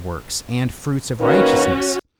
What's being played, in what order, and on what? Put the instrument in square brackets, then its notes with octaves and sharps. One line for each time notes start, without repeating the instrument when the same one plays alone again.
[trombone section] D#3 A#3 B4 [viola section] C#4 F#4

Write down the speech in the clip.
works and fruits of righteousness.